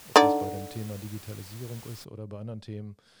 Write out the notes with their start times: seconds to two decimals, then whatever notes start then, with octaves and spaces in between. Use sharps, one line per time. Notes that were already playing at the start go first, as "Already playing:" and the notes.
0.16 D3 D#4 D5